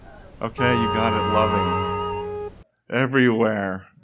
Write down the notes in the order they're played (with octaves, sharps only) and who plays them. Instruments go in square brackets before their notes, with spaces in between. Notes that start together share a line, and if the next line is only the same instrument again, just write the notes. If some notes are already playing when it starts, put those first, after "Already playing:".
[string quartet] F#2 [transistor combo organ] G#4 [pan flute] A#5 [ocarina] D#6